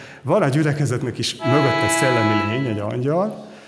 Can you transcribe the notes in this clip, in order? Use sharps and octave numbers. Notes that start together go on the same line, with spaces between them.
E4 G#5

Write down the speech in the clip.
van a gyülekezetnek is mögött egy szellemi lény, egy angyal,